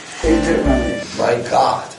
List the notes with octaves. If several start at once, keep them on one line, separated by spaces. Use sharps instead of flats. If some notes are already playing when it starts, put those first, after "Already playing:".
A1 A3 C4 D4
B1 D5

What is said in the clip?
eternamente My God.